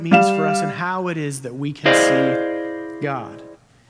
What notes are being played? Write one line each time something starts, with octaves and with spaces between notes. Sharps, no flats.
G3 F5 E7
E4 G#4 C5 D5 D#5 F5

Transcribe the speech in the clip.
means for us and how it is that we can see God.